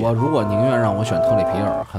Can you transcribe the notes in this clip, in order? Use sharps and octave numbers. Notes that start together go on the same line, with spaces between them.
F4 A#4
B2 A3
G4 A4 E5 F#5
C4 B4 G5
A3 C#4 D4 C6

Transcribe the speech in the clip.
我如果宁愿让我选特里皮尔，